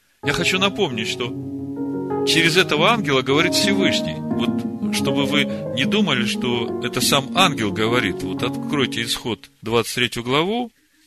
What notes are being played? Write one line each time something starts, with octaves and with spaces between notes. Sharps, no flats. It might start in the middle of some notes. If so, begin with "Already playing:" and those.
C3 G#4
C3
C3
C3
F#3
C3
C#3
C#3
C#3
C#3 A#4
F#3 A#4
C#3 G#4
D#3
F#3
D#3
G#3
C#3
C#3
C#3 F#4
D#4
C#3
D#4
G#3 C#4
A#3 D#4
D#3
A#3
A#2 F4
A#2
A#2
G#3
G#4
C#3
C#5
G#3
C5
G#3 C#5
D#3 C#5
D#3 C5
G#3 A#4
G#3
G#3
A#3 G#4
A#3 F#4
F#3 F4
F#3
A#2
A#3
C#3
F3
F3
C#3 F4
F#3
C#3
C#3 C#4
A#3
C#3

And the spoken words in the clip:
я хочу напомнить, что через этого ангела говорит Всевышний. Вот чтобы вы не думали, что это сам ангел говорит. Вот откройте исход 23 главу.